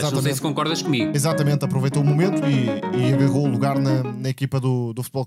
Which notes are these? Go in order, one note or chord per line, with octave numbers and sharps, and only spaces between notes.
F#2 D#3 F#3
C#2 C#3 G#3
D#2 C#3 F#3 G#4
F#4
D#2 D#3 G#3 D#4
G#2 D#3 F#3 C#5
G#2 F#3
D#2 C#3 G#3
F#4
D#2 D#3 G#3 F#4
D#4
C#4
C#2 C#3 G#3 A#3
C#4
G#2 F#3 A#4
F#4
D#4
C#2 C#3 F#3 C#4
C#2 C#3 G#3
C#2 C#3 G#3 C#4
D#4
G#3 G#4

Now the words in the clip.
Exatamente. Não sei se concordas comigo. Exatamente, aproveitou o momento e, e agarrou o lugar na, na equipa do, do Futebol